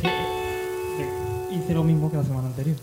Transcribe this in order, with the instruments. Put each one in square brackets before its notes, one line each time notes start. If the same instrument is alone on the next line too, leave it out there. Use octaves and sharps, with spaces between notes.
[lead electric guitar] F#4 A4